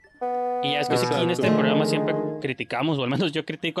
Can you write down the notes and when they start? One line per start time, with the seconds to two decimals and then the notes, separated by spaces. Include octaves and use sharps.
0.22 B3
0.89 B2
1.43 D3 D#3 F3 G#3 A3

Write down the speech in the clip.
Y ya es que aquí en este programa siempre criticamos, o al menos yo critico